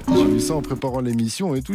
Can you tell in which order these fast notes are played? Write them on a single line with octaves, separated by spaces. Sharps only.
C4 E3 F#4 D4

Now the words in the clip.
J'ai vu ça en préparant l'émission et tout.